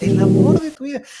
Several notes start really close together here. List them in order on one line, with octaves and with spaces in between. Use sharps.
G3 A#2 D#3 F#3